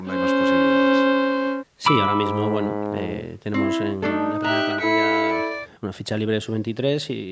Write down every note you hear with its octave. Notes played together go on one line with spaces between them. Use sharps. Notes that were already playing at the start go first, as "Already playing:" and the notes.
C#4 C5
G#2 B5 D6 E6
C4 E4
A3 D4 D#4 A4
G4 E5 A#5 F#6
E4 A4 B6 C#7
D5